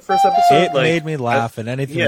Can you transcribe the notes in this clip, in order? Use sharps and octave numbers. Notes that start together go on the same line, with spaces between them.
G5
F5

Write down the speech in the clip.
the first episode. it like, made me laugh and anything yeah.